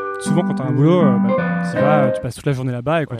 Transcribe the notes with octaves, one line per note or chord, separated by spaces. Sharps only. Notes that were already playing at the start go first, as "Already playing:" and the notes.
Already playing: G4 B4
G3 B3
D3
G3 B3
C5
F3 B4 D5
G#3 C4 D#4 C5 D#5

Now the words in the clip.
souvent quand t'as un boulot, euh, bah, tu vas, tu passes toute la journée là-bas et quand Ouais.